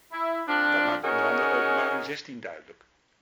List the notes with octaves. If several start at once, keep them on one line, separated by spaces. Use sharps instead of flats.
E4
F2 F3 D4
C#4 D#4 F#4 G#4 A#4